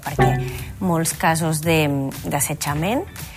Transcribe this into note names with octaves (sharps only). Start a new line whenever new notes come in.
G1 C3 F#4 G5 A6 B6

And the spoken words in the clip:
Perquè molts casos d'assetjament